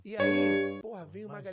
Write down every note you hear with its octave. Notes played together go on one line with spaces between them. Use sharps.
G2 C#5